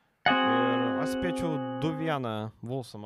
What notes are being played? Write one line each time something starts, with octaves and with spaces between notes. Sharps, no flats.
C4 F#4 G#4 F#5